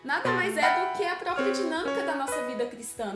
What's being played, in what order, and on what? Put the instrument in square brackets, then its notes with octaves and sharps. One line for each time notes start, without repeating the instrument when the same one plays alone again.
[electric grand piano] B2 C6 A6
A3
E5 F#5 G5 B5 F6 A6
C4 C#5 F6
C#4 C#5
B4 D#5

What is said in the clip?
nada mais é do que a própria dinâmica da nossa vida cristã,